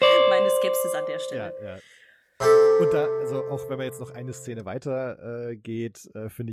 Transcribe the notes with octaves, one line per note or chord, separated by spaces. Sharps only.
C5 D5
C3 G4 A4